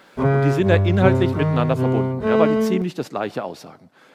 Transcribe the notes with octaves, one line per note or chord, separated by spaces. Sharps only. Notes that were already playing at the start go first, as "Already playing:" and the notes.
C#3
G2
C3
D#3
C3
A3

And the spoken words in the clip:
und die sind ja inhaltlich miteinander verbunden, ja, weil die ziemlich das gleiche aussagen.